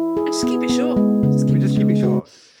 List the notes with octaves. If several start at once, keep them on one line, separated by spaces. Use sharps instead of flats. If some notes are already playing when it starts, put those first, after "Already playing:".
Already playing: E4
G#4
B3
B3
G#3
C#3
C#3
G#3
F#4